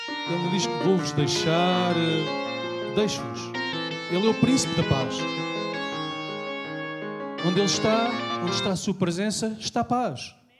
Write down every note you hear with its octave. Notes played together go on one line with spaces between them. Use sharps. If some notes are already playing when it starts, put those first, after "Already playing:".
Already playing: A#4
D4
D3
F3
A#3
D4
D3
F3
G#3 B4
C#4
A#2
F3 C5
G#3
C#4
A#2
F3
G#3
C#4
A#2
F3
C4 A#4
E3 A4
E3 A4
G#3
C4
E3
E3 A4
G#3 B4
C4
E3 C5
E3
G#3
C#4 C#5
D#3
D#3
G#3
C#4
D#3
D#3
G#3
C#4
D#3 D5
D#3 D5
G#3 C#5
C4 C5
A#2 C#5
D5
A#2
G3 C5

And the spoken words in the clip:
Ele não diz que vou-vos deixar, eh, deixo-vos. Ele é o príncipe da paz. Onde ele está, onde está a sua presença, está a paz.